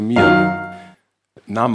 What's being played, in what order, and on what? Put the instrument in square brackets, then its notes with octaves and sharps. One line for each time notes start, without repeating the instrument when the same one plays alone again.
[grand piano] F#2 D#3 F#3 F5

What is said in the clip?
mir, nahm